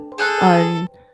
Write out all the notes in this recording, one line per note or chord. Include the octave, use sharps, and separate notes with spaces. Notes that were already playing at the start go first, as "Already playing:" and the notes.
G#4 A4 C5 F6 F#6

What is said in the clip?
嗯，